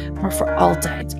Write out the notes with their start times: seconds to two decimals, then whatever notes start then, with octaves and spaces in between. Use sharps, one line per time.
0.16 D#3
0.46 C#4 A#4 B4
0.66 B4 B5
0.82 D5 E5 F#5 G#5